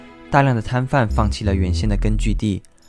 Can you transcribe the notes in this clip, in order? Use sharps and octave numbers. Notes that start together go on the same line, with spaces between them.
C2
E2
E1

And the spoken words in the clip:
大量的摊贩放弃了原先的根据地，